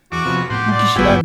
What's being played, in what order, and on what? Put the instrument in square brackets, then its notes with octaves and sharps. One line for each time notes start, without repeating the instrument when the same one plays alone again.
[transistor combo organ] E2 D6 [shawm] F#4
[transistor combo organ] C3 F3 B3
[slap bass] A2 [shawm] G4 [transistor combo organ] F#5 C6
[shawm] D5
[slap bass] G1 D2 G#2 [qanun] B3 G5 [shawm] E4 [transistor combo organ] F#4 G#4